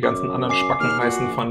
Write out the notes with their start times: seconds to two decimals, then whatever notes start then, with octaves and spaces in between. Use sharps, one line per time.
0.03 F#2 D6
0.49 G#5 D6 C7
0.80 D#2 F6
1.01 A#2 F#4
1.22 A#1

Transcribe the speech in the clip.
ganzen anderen Spacken heißen von